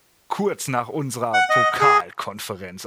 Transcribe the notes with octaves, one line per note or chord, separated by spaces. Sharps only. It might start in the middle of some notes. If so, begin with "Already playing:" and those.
F#5
D#5
G#4